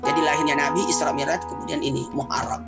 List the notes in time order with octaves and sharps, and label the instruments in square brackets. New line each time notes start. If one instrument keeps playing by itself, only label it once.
[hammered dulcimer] B3 G#4 A#5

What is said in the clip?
Jadi lahirnya Nabi Isra Mi'raj kemudian ini Muharram.